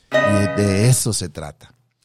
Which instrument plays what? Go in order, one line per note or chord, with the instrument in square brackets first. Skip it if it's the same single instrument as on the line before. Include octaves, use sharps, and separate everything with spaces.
[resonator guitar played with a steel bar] C#3 B3 D#5